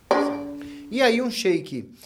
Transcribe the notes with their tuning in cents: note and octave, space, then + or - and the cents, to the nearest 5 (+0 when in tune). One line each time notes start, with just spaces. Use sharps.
D3 -40 D5 +0